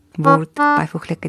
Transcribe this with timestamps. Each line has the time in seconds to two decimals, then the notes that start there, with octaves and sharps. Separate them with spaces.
0.25 C#4
0.58 D4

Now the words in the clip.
word byvoeglike